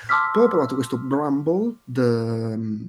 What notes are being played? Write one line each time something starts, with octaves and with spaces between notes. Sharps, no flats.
A5 C6 D6 E6 F6 B6